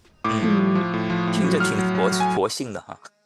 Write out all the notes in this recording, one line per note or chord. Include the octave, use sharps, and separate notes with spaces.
A2 D6
F3
A2
F3
A2
F3
A2
A2
F#3 F6
F#3
F#3
F#3
G#5